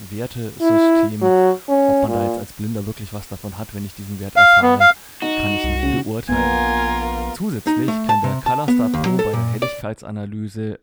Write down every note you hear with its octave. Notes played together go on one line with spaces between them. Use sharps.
E4
F#3
C#4
A#2
F5
B3
F5
D#4 F#4
C2
C#3
A#1 A#3 B3 F4 A#4 G#5
D#4
A3
A5
C3
A5
B3
D#2
F#3
A4
A#2
D5